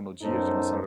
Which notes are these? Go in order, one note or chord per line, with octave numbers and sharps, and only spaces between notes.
F#2 B3 D#4 A4 C5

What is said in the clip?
no dia de Nossa Senhora